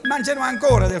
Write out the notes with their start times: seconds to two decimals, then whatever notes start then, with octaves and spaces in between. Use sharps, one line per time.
0.05 G#6
0.70 A#1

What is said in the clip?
mangerò ancora del